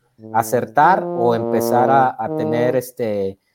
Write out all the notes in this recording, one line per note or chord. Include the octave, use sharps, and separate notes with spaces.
A2
F3
A#2
D#3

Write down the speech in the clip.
acertar o empezar a, a tener este